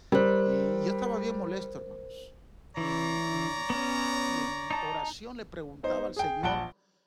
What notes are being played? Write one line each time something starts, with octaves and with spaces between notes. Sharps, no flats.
G3 A#4 C5
E3 C#5 D5 A#5
B3 C#4
D#4 A5
B3 D#4 C5
G#4 G5
A#1 F#5 A5 F#6 D7 G7